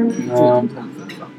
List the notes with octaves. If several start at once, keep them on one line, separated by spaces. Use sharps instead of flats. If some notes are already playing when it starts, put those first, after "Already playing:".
B2